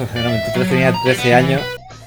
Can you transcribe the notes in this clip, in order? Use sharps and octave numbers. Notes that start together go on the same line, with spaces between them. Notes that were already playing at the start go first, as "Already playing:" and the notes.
D5
E5
F#3
F3
A#5
G3
B3
E3
B4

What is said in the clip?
en 93 tenía 13 años.